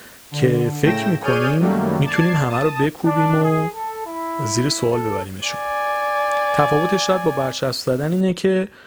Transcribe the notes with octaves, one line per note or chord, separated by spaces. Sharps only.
D3
A2 C#3 A3 G5 A#6 E7
G#4 C#5 D5 F6 G6 D#7
F#2 D#3 F#3 G3 A3 A#3
D5 A5 G#6 C7
A5 D#6
D4
G#4
A4
E4
A4
D5 G#5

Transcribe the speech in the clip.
که فکر می‌کنیم می‌تونیم همه رو بکوبیم و زیر سوال ببریمشون. تفاوتش شاید با برچسب زدن اینه که